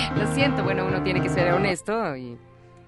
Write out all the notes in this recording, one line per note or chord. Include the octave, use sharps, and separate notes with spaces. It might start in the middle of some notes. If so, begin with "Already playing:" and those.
Already playing: D#2
C4
D#3 A#3
D#2 C4
D#3
D2 D4
C3 D#3
D2 D#4
G4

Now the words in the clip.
Lo siento, bueno, uno tiene que ser honesto y...